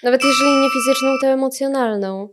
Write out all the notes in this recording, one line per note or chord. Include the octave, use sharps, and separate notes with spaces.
D6 E6 D7 E7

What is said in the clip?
nawet jeżeli nie fizyczną, to emocjonalną.